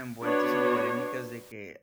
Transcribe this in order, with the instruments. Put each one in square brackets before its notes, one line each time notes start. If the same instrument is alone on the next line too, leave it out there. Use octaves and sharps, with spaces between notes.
[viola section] B3 D4 F#4 C#5